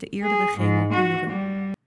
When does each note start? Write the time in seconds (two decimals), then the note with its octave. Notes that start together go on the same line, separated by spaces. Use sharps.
0.23 G#4
0.57 G#2
0.93 F#4
1.29 G3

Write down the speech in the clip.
de eerdere chemokuren.